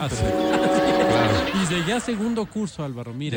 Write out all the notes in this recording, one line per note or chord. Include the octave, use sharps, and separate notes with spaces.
G2 D#3 F#3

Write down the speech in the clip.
Ah, sí. pendejo. Claro. Dice, ya segundo curso, Álvaro, mira.